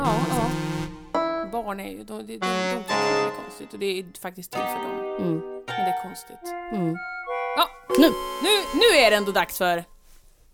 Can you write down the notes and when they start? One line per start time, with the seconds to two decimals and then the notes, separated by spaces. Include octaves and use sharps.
0.05 D#3 F3
1.15 E4
2.41 F#3
2.88 G#2 C#3 G#3 G#4 A5
4.53 B3 D#4 G4
5.68 A#4 F#5 G5 A5
6.43 F4 F5
6.92 F#5 F6
7.26 B4 F5 G5 C#6
7.90 A3 C#4 F#4 B4 C6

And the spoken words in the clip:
är konstigt. Barn är ju, de, de, de, tycker inte att det är konstigt och det är faktiskt till för dem. Mm. Men det är konstigt. Mm. Ja, Nu! nu, nu är det ändå dags för...